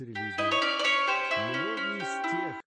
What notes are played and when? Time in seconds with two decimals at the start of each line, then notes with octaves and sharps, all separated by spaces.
0.15 G4
0.38 E4 D#5
0.51 C#5
0.62 C#4 D5
0.79 D5
0.84 C#4 C#5
1.07 G4 C5
1.31 E4
1.54 C#4
1.77 C#4
2.00 G4
2.24 E4